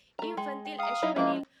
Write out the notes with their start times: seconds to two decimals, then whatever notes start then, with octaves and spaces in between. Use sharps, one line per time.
0.19 A3 A#5
0.37 G#3 G5 C6
0.65 G5
0.79 F5 G5 A#5 D#6
1.03 F#3 D#4 E4
1.16 F3 G#3 A#3 C#4 E4 D#5